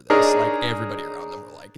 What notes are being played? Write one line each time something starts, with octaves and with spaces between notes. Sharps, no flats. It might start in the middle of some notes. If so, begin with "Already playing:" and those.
D4 D#4 G#4 A#4 C#5 D#5